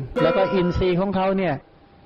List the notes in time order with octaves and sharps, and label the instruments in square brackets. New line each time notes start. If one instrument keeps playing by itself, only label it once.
[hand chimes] B3 B4 C5 B5 E6 A#6